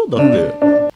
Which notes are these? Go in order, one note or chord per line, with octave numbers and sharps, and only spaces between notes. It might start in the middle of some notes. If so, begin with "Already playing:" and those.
D4
D4